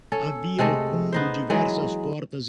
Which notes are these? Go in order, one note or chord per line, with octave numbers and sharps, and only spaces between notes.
C#4 A4
C3 G#3 A3 A4
B3 D#4 C5
E3 F#3 G#3